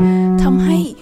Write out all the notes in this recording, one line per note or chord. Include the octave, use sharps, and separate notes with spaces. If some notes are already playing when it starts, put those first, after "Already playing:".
Already playing: F#3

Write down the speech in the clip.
ทำให้